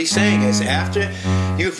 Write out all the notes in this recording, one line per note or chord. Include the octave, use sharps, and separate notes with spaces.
G#2
F#2
F#2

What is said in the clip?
he's saying is, after you've